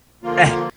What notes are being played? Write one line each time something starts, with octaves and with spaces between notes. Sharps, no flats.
D3 F3 A#3 F4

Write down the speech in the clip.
Eh,